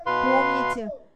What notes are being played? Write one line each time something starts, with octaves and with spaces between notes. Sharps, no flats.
B2 B4 F5 C6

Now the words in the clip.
Помните